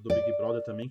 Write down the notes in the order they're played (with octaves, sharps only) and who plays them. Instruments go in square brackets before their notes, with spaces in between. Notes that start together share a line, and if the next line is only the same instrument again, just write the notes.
[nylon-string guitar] D5